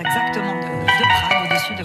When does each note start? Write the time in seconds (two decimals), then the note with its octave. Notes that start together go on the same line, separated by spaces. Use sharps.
0.05 E3 B3 F#5 A#5
0.88 G5 B5
1.03 B5
1.10 F#5 A#5
1.31 D5 F#5
1.51 D5 F#5